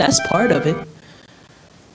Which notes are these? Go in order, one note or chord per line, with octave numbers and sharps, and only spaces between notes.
E5
G5
B3
A#3
G3